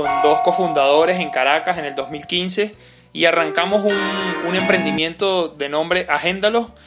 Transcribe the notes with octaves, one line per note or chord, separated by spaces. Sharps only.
F5 F#5 A#5 C#6
G4
F#3 D#4 F4 A#4 F#6
C2 E4 C#5 E5 G#5